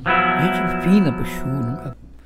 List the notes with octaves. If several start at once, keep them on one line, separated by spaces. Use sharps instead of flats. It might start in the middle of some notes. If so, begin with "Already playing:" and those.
F3 F#3 B3 E4